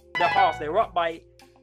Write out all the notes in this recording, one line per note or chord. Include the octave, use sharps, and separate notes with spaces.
B5
A5
G#5
B5
F#5